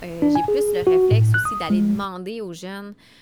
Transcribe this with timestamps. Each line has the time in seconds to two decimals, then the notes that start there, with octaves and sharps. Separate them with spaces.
0.22 D4
0.35 G#5
0.48 G#4
0.87 F#4
1.11 A2
1.34 F#6
1.45 D#6
1.70 G#3